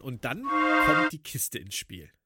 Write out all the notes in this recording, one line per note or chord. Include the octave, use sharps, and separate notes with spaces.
D#4 C5 F5 C#6